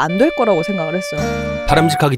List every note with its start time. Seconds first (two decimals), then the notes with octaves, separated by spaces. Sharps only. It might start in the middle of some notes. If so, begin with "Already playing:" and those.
0.10 D5
1.18 D2 D3 G#3 A#3 D4
1.69 G2 F#5